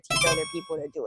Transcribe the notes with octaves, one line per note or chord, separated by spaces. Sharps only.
E5
C6
D6
C5
C#6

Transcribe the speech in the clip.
teach other people to do